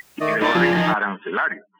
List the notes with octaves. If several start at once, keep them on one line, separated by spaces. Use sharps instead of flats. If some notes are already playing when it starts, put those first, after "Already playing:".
D#3 A3 D5 D#5
G2 D#4 E4 D5
F3 F4 G#5 C6
D#3 F3 D#5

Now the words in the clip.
y de orden arancelario.